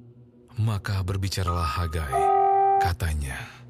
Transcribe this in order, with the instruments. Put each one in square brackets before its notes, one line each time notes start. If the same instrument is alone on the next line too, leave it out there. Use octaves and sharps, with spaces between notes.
[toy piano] D#6
[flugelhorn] G4 [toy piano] F5 F#5 D#6